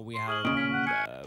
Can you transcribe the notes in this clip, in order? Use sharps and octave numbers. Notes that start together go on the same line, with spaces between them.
C6
G#4 C#6 F6 F#7
A#2 C#3 D#5 F6 D7
C#4 B6
F#5
G#5 F6 F#6 C#7